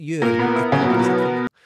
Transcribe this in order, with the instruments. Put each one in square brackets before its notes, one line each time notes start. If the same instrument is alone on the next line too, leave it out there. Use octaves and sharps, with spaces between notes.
[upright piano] A#2 [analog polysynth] A#4
[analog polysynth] B3
E4
[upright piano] C#3 [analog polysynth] F#3
[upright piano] B2
[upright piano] A#2 [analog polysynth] A#4
[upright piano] B2
[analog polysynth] B3
A#4